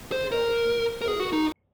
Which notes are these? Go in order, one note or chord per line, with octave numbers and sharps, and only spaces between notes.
C5
A#4
A#4
G#4
F#4
D#4